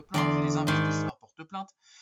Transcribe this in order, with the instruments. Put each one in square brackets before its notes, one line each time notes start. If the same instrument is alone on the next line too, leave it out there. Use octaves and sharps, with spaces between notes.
[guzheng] E2 D5 C6 [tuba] D3
[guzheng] G#2 D#3